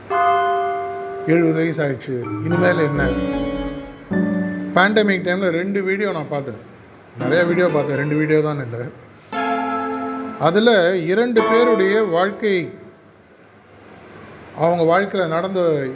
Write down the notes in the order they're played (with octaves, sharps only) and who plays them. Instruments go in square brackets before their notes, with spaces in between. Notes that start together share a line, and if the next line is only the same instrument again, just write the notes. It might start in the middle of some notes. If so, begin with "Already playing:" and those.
[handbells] G4 F5 C6 D#6 F#6
[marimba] A2 D#4 E6
[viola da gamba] D3 [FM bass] D#3 [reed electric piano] A#5 C#6 F#6
[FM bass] B1 [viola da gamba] D3 C#4 [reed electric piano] F#3 [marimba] B4
[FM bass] F#1 [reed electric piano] G#5
[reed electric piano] G#2 F#3 G#3 D4 A6
[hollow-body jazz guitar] D#3 F3 C4 D4 D#4 F4
D#2 G3
D3 A4 B4
A#4 C5
[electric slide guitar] A3 C4 [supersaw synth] A4 F5 G#5 [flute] E6
[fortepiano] E4 A4 C#6